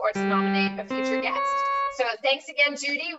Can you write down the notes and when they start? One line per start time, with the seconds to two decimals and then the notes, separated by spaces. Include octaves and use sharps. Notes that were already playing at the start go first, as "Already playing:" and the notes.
0.15 G3
0.91 C4
1.36 C#5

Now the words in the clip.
or to nominate a future guest. So thanks again, Judy.